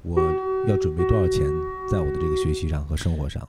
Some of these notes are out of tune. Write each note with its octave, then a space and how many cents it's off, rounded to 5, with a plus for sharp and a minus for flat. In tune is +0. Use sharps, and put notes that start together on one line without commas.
F#4 +40
F#4 +25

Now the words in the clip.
我要准备多少钱在我的这个学习上和生活上？